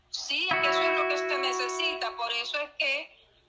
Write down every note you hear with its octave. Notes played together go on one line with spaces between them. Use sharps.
E4 F#4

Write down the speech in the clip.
Sí, es que eso es lo que se necesita, por eso es que